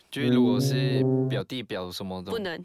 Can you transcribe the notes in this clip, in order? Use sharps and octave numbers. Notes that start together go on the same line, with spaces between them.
B2
C#3
C3